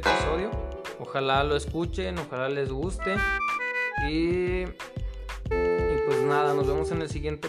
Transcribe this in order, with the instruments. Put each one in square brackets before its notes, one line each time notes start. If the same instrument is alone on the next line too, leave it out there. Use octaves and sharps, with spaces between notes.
[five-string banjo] E3 F#3 G#4 B4 C5
[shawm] E5
G4
D6
B4
B4
G#5
[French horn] F2 [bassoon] A4
[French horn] G4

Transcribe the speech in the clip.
episodio. Ojalá lo escuchen, ojalá les guste. Y, y pues nada, nos vemos en el siguiente